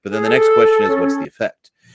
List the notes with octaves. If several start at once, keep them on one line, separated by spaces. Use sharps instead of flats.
G#4
A4
C#4